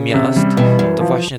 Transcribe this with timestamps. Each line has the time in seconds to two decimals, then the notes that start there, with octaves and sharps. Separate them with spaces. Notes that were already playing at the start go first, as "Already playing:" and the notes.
Already playing: C#3
0.14 C3
0.36 G3
0.57 B2 E3
0.79 F#2 E3
1.01 F3